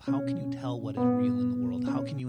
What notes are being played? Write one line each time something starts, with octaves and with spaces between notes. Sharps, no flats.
B2 C#4
A#2 B3
A#2 C#4